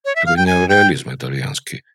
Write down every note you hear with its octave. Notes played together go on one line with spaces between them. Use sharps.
C#5
E5
F5
G5
G#5
G5